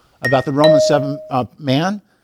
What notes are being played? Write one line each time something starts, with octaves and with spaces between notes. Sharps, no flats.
A#6
D#5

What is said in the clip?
about the Romans 7 uh, man.